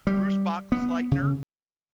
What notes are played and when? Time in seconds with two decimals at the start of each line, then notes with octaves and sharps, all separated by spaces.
0.07 G3
0.72 B3
1.11 C#3